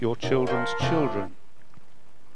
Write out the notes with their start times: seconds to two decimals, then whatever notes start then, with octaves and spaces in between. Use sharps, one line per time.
0.23 F#2 B2 D#4
0.47 F3 A#4 C#5 D#5 G5 A5 C6
0.80 E2 C3 F3 A3 C#4 D4 F4 A#4